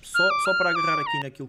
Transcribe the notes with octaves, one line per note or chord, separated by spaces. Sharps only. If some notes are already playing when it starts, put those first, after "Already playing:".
F6
D6
F6
D6
A#5